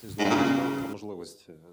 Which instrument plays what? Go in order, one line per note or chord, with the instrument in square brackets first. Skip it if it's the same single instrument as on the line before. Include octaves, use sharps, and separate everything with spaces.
[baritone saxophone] G#2
G2
A#2
C#3